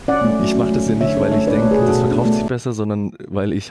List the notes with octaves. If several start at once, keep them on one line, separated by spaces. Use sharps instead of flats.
C#4 D5 F#5
A3
F#3
C#4
A3
D3
D3 C#5 E5
C#4 A4 C#5
A3 C#5 E5
D4 B4 D5
A3 A4 C#5
G#4 B4
B2 F#4 A4
B2
D4
A3